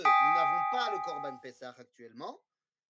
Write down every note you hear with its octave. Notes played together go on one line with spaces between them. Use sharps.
G5 G#5 D#6 B6 D7